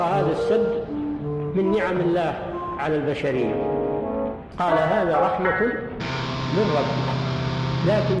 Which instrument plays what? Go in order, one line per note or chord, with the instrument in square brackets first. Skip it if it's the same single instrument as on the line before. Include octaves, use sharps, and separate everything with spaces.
[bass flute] D3
A#4
D4
D3
E4
C#5
D#3
D5
F4
[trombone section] D3 G#3 A#3 B3 C#4 D#4
A3 B3 C#4
[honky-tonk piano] E5 F5 A#5 C#6 D6 F#6
C5 G#5 C#6 D6 E6
E6 F#6 G#6 A#6 C7
[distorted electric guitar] E2 C3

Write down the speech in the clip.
هذا السد من نعم الله على البشرية. قال هذا رحمة من ربي. لكن